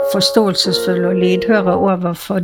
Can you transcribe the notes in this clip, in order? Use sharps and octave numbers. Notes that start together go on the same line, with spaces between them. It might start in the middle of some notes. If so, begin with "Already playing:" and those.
Already playing: D#4 G#4 C#5 F5
F3 A#3 F4 A#4
C#4 G4 C5 F5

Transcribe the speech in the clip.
forståelsesfull og lydhøre overfor